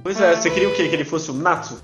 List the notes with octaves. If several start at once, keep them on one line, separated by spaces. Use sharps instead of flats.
A3
B4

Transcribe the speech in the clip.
Pois é, você queria o quê? Que ele fosse o Natsu?